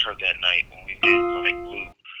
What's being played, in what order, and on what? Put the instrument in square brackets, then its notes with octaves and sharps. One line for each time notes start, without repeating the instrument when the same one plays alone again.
[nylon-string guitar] F4 [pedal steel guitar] F5 D#6 E6